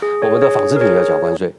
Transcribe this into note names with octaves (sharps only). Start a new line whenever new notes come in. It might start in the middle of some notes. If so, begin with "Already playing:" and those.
G#4
G#4 C#5
G#4 C#5
A#4
G#4 C#5